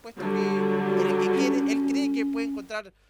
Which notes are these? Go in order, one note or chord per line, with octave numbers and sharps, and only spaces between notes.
D3 F#3 G3
C#4